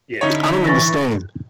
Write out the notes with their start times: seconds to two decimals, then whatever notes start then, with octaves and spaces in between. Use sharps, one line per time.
0.21 D3 C#4 D#4 E4 C#5
0.66 E3 C#6 A6 A#6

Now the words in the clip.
Yeah, I don't understand.